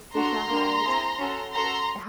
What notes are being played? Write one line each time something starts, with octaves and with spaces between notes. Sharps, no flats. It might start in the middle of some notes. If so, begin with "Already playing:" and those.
D4 F#4 A4 A#5 C6
A#3 D4 F#4
C4 E4 G#4
C#4 F#4 A4
C#4 F#4 A4 A#5 C6